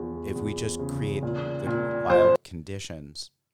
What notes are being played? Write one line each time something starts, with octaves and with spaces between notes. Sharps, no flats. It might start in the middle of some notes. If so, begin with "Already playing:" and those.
Already playing: E2 F3
E2
C#3
A#2
A#2
F3 C5